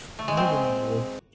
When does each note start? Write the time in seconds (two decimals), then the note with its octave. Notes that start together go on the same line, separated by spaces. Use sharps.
0.19 A3
0.28 G#3
0.37 C4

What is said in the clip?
but nobody in the world